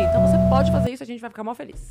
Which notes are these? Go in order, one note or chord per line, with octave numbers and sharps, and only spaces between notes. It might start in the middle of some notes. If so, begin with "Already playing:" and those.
Already playing: E2 E5
B2 F#3
E2
B2